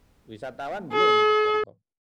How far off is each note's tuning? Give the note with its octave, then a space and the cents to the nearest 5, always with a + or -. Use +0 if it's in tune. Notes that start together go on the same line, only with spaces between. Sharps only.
G#4 +45